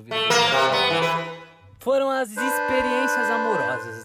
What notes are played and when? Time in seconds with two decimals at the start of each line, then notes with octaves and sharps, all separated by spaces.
0.11 A3
0.30 A#3
0.52 C3
0.72 B3
0.90 E3
1.02 B4
2.36 D4 B4 C5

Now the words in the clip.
vida de alguma forma. foram as experiências amorosas.